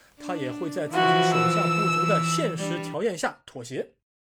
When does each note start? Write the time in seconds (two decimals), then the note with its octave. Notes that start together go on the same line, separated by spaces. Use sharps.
0.20 D4
0.92 E3 F3 E4 F#4
1.34 E6
1.96 E3
2.58 G3 D4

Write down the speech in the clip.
他也会在自己手下不足的现实条件下妥协。